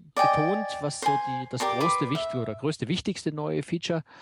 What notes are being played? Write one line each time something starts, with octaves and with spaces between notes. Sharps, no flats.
D5 D#5 G5 G#5
C5 G#5
G4 A#4 D5 C6
B4 C6 D6
E5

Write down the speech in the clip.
betont, was so die das größte wichtige oder größte wichtigste neue Feature